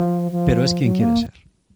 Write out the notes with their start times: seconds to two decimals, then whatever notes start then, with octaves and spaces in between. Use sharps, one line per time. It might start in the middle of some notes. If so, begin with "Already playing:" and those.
Already playing: F3
0.32 F3
0.83 F#3
1.00 A#3